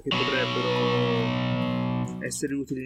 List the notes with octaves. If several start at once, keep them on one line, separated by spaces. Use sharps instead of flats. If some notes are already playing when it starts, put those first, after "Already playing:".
B2 F#3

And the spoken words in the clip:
che potrebbero essere utili